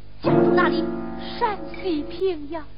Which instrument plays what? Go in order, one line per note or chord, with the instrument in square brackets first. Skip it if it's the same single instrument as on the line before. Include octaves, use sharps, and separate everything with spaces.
[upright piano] A2 F3 A#3 C#4 F4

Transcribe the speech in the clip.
家住哪里？山西平阳。